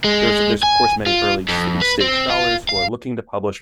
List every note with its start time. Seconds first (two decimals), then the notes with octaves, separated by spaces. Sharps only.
0.04 G#3
0.63 G#5
1.07 F4
1.49 F2
1.82 B4
2.01 C4
2.30 F4
2.69 F5